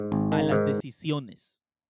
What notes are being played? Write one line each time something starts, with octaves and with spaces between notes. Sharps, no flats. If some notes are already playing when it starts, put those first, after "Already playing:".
Already playing: G#2
G#1
D#3
G#2